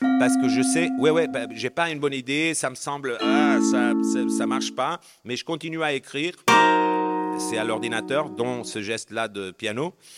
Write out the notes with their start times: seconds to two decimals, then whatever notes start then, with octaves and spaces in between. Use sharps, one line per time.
0.02 C4 F5
3.19 A3 C#4 E4 A4
6.48 F#3 D#4 A#4 C5 D6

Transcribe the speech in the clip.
Parce que je sais, ouais, ouais, bah, j'ai pas une bonne idée, ça me semble, ah, ça, ça, marche pas, mais je continue à écrire. C'est à l'ordinateur, dont ce geste-là de piano.